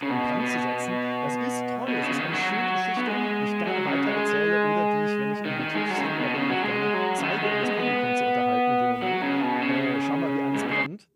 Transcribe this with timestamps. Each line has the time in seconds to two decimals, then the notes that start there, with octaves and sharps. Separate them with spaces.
0.02 C#3
0.10 B2
0.40 B2
1.88 B2
2.03 C#3
2.18 D#3
2.33 F#3
2.97 B3
3.08 G#3
3.67 F#3
3.86 C#3
4.06 G#3
5.45 D#3
5.60 D#3
5.75 G#3
5.90 F#3
5.98 C#3
6.04 D#3
6.19 B2
6.35 C#3
6.49 F#3
6.64 G#3
6.94 F#3
7.18 C#3
7.23 D#3
7.43 G#3
7.63 B3
7.70 G#3
7.77 B3
9.02 F#3
9.22 C#3
9.42 B2
9.62 C#3
10.54 G#2
10.63 B2
10.71 C#3